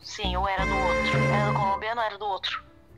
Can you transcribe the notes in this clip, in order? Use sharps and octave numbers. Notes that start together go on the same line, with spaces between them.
B1
A1 D2 C5
C#3